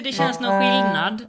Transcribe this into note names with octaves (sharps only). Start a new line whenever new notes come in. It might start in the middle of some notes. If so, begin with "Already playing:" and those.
E3
G3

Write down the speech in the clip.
det känns någon skillnad?